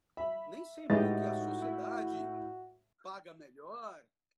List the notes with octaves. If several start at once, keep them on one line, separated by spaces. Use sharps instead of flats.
E5 B5
A2 G#3 D#4 F#4 G4 B4 D#5 A6
E4